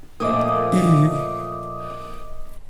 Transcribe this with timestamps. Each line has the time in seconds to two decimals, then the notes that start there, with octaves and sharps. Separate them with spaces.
0.20 A#2 F3 A3 D#5 D6 D#6